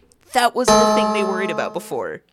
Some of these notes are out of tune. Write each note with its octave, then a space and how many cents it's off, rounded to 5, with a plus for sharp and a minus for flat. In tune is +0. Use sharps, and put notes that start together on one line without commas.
G#3 +45 A4 +0 G5 +0